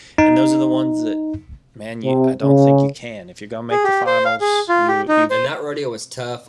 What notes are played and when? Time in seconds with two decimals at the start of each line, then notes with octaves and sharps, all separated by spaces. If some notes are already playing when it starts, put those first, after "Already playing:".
0.18 D#4
2.04 C3
2.43 C#3
3.71 G#4
3.84 G4
4.07 C5
4.25 F5
4.41 G#4
4.69 F4
4.88 G4
5.09 D#4
5.30 C5